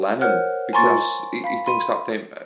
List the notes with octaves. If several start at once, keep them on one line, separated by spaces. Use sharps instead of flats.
A#4 C5 C#5 F#5 F6 F#6
G#5 A#5 C6 C#6 A6
F5 B5 B6
B5 C6 D#7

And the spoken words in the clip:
Lennon because he, he thinks that they,